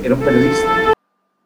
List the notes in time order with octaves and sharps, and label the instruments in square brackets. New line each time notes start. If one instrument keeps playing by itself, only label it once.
[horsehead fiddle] A4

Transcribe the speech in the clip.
era un periodista,